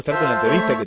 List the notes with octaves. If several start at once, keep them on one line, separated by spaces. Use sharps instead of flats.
F4 A4 C5 E5
A3 C#5 E5